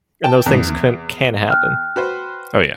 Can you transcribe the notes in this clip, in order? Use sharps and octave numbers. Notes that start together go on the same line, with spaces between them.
G5 A5
E2 C3
G5 F6 F#6
F#4 B4 C5